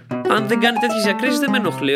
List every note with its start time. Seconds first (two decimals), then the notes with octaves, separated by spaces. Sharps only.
0.11 B2
0.25 F#4
0.37 C3
0.51 A#3
0.64 F#5
0.76 G#5
0.89 E5
1.04 A3
1.26 D4
1.48 G#3
1.65 C3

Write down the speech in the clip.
Αν δεν κάνει τέτοιες διακρίσεις, δεν με ενοχλεί.